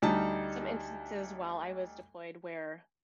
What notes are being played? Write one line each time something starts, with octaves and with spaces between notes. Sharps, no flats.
D2 G3 D#4 D#5 A5